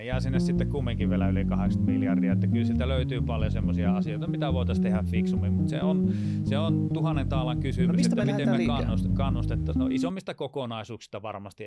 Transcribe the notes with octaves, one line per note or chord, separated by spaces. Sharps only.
A#1
F3
A#1
F#1
F#2
F#1
F#2
G#2
C4
F#3
G#2
A#3
D#2
C#3
D#2
F#1
F2
F#3
D#3
D#3
F2
F#3
F2
F#3
F#2
D#3
F#3
G#2
D#3
G#2
D#3
D#3
F#1
D#3
F#1
F3
A#3
C#3
A#3
G#1
F#2
G#1
D#3
D#2
C4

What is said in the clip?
Jää sinne sitten kumminkin vielä yli 80 miljardia, että kyllä siltä löytyy paljon semmoisia asioita, mitä voitaisiin tehdä fiksummin, mutta se on, se on tuhannen taalan kysymys, no mistä että me miten me kannust, kannustettaisiin. No isommista kokonaisuuksista varmasti.